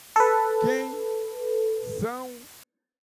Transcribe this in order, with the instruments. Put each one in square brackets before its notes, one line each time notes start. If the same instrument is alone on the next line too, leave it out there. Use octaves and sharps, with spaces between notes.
[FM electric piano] A4 B4